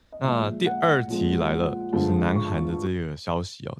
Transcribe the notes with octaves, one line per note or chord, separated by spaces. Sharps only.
D#5
A#2 F3 G#3 E5
F#5
A#2 F3 G#3
G2 D3 F3 G#3 A5
C#6